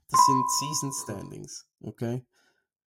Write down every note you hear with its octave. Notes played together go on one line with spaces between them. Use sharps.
B5 C6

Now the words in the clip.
das sind Season Standings, okay?